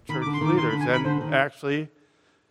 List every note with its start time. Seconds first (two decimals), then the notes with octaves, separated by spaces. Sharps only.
0.09 D#3 B5
0.22 D6
0.26 D3
0.34 C6
0.41 D#3 D6
0.57 D#3 C6
0.69 B5
0.73 D3
0.81 G#5
0.89 D#3 B5
1.05 D3 C5
1.21 D#3